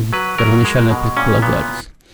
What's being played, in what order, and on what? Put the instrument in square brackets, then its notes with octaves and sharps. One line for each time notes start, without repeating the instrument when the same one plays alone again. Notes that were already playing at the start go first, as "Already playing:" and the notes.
[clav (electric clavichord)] F#3 B4
F#3 A#4
G#3
B2
A#2 C#4
A#2 B3